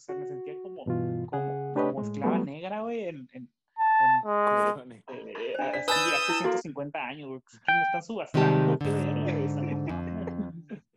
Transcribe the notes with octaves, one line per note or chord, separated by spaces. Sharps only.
F#4
G2 B2 E3 F4
C#3 G#4 F#5
A3 D4 G4 B4 C#5 D#5
A2 G#3
F#3 G3 A3 B3
A5
G#3
D4 C5
D5 B6
B4 G#5 D#6 E6 G6 A6
E4
A#3 F#4 A4 C6
G5
C3 D#3 G3 G#3 G4 A5
G#2 D3
F2